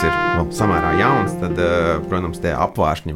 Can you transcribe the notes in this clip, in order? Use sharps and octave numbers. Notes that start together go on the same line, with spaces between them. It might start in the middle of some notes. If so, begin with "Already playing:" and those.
Already playing: G3 F4
D#3
F3
F3
D#3 G4
F3
D#3
F3
D#3
F3
F3
G3